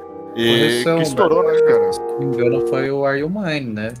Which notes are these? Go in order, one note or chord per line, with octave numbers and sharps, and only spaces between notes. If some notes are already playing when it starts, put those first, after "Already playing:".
Already playing: E3 G4
G2
G#3
C3
G#3
C3
D#3
C3 A#4
A4
G#3 G#4
G4
A#2 F#4
A#3 F4
A#2 G4
F3 F#4